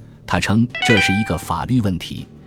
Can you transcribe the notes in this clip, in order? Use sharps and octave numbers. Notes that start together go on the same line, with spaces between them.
E5
F#5
B4
G5